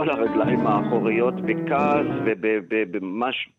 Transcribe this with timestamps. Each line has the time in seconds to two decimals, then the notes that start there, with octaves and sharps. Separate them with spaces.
0.10 C#4
0.26 D4
0.44 D3 G3 A#3 D4 D#4
0.60 A3
0.77 G#3
0.94 G3
1.10 F#3
1.44 E3
1.77 B2 D#3 G3 C4 F4 A4
1.93 D#3
2.10 C#3